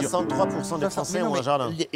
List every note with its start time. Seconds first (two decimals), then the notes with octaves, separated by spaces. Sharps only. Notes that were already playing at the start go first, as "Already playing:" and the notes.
Already playing: A2
0.19 A2
0.27 D3
0.31 C3
0.42 G3
0.55 G3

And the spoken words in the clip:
63% des 60 Français non, ont un jardin.